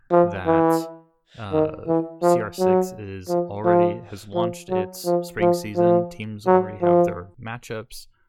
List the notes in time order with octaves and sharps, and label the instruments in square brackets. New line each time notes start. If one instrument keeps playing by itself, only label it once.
[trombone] F3
E3
D#3
E3
F3
F#3
F3
F3
F3
F#3
F3
F3
F3
F#3
F3